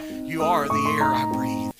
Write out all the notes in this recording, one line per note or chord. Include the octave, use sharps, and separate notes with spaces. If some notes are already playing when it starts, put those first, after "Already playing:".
Already playing: D#4
C4
A3 D#6
D#6
A2 C#6
C6
D#4 A#5
C4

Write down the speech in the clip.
You are the air I breathe.